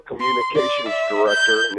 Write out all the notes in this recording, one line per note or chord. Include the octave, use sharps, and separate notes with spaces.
C6
D5
E5
G6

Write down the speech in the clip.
communications director, and